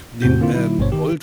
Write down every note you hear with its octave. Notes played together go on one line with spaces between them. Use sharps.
E2 A2 C3 C4 F#4 G6
D3 A#3 C4 E4 F4
D3 F#3 D#4 E4
G#1 G2 B2 B3 C5 C#5
D#3 D#4 G4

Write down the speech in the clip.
den ähm, Old